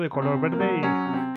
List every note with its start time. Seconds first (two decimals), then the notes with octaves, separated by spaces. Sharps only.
0.14 C3
0.22 C4
0.37 C3
0.53 A#3
0.60 F#3
0.83 F#3 C#4
1.05 C3
1.13 C4